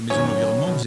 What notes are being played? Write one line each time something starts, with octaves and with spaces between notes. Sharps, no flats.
F#2 D#3 F#3 C#4 C#5
B2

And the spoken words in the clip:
Maison de l'Environnement, vous